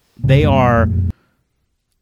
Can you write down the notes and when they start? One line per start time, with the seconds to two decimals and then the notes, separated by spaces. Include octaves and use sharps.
0.24 C#2 G#2 C#3
0.41 F#2 G3 A#3
0.77 F2 A#2 A3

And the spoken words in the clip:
they are.